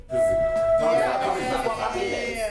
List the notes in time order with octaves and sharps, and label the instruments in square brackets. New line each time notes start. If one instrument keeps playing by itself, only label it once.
[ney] E5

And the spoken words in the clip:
This isn't gonna work. Don't, Yeah, don't, yeah, don't- yeah, yeah, yeah.